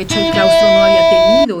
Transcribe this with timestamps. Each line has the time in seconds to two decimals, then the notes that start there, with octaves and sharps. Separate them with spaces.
0.11 E4
0.35 E4